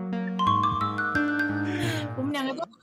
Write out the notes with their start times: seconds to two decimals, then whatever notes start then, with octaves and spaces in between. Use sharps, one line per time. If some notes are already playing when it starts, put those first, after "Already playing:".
Already playing: F#3 A#3
0.12 A#3
0.39 C6
0.46 G#2 C#6
0.63 D6
0.81 G#2 E6
0.98 F#6
1.15 D4 G6
1.28 F#6
1.39 G6
1.49 G#2
1.83 A#2